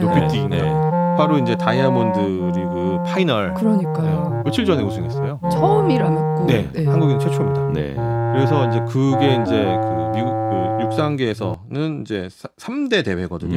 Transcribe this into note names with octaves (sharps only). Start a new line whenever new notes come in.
F3
D#3
C#3
C#3
D#3
F3
F3
F3
F3
F#3
F3
F#3
F3
D#3
D#3
F3
A#2
A2
F2
F#2
A2
A#2
C#3
F3
D#3
C#3
A#2
A2
A#2
F#2
A2
A2